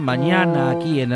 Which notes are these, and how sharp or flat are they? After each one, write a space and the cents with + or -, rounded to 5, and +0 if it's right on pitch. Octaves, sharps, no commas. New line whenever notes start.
E3 +45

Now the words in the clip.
mañana aquí en